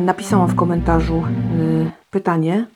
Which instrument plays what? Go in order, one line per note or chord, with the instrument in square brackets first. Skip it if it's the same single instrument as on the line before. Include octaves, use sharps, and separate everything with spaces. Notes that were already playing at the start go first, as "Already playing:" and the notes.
Already playing: [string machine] G3
[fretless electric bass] A#2 F#3 B3
[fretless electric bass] B1 [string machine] A#3
[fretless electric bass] A#2 F#3 B3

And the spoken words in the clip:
napisałam w komentarzu e, pytanie